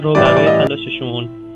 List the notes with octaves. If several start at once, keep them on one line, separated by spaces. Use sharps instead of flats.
A2 E3 G3 D5
D5
D5
D#5